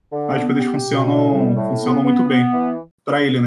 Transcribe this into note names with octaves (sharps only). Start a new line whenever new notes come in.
D3
B3
G4
B2
A2
G3
A2
B3
B3
B3
E3